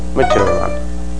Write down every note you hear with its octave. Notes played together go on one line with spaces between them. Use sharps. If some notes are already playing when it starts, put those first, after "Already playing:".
F#5
D#5
B4
D5